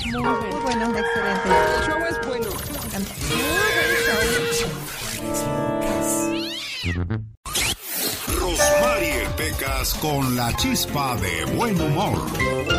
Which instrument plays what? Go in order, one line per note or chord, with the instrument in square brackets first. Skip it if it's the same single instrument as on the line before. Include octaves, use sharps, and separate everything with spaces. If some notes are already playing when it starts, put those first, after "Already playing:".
[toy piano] G#4 C#5 D6 [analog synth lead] A#4 [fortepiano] A#5 C#6
[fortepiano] F#4 G#4 D#5 [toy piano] B4 A#5
[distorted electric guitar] A#4 C6
[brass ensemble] A2 D#3 D4 E4
[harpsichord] D4 D5 E5 G5 G#5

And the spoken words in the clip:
Muy bueno. Muy bueno. Excelente. El show es bueno. Muy buen show. Rosmarie Pecas con la chispa de buen humor.